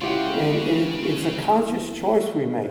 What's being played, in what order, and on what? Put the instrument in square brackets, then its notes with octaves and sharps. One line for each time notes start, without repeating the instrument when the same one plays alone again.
[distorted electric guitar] C#3 [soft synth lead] G#3 [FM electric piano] C#4 E4 [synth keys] F4 G4 F#5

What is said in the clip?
And it, it's a conscious choice we make.